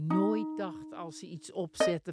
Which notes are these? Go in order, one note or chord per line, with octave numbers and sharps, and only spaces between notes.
D#4
D#5